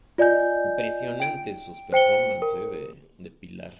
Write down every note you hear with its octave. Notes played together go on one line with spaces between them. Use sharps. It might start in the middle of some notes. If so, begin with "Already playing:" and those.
F4 D5 D#5 G#5 G6
G5 D7
C5 G5 C#7 G7
A#4